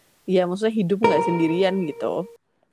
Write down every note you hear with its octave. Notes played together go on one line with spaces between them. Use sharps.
A#4